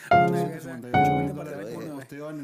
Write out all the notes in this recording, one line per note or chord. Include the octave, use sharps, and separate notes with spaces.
C#3 F3 G#3 F5
F2 D3 G#3 C#4 F#5